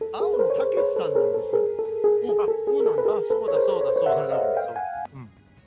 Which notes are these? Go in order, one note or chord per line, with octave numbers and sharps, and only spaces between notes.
A4
G#4 A#4
B4
A#4 C5
C#5
A#4 C5
B4 C#5
A4 B4
G#4 A#4
A4
G#4 A#4
A4
G#4
G#4
A4
G#4
A#4
A4
B4
G#4 A#4
A4 B4
C#5
A#4 C5
C#5
C5
B4 C#5
E5 F#5
D#5 F5
F5 G5
F#5 G#5